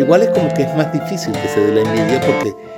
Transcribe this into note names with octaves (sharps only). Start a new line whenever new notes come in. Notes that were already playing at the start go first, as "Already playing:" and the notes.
Already playing: F3
E3
D3
E3
E3
F3
D3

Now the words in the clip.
iguales como que es más difícil que se dé la envidia porque